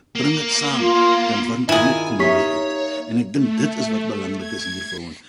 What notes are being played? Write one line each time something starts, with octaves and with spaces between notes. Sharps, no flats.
A#3
F4
D#3 E4 F4 G#4 G#5
A#3 D#4 G4 C#5 E5 C#6 B6
A3
G#6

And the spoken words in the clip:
Bring dit saam, dan van kan dit kom mooiheid. En ek dink dit is wat belangrik is hier vir ons.